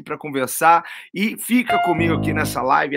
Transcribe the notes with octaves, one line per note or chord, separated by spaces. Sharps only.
F5
G#1